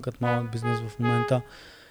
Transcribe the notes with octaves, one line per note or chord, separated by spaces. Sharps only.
B3
G#4
G#4